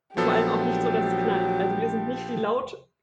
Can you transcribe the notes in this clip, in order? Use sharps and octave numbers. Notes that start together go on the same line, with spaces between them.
A#1 F3 F#3 B3 G4 A4